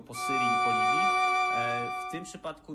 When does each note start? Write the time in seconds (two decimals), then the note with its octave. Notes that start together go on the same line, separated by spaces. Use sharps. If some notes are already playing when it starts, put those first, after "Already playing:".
0.19 F#4 D6